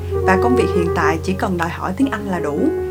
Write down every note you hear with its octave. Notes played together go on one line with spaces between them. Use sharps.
G4
F#4
G4
G#4
G4
G4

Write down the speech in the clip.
và công việc hiện tại chỉ cần đòi hỏi tiếng Anh là đủ.